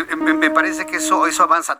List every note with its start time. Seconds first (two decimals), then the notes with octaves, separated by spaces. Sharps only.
0.21 D#4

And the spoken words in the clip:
me parece que eso eso avanza.